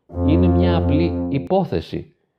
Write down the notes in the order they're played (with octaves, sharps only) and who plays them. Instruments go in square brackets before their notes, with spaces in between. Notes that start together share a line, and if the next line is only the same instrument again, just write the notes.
[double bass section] F2